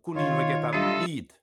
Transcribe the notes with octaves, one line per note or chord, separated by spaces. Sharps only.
D#3 F4 C#5
G3 D4 F4 A4 D#5 E5 D#7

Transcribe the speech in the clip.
couldn't even get a beat.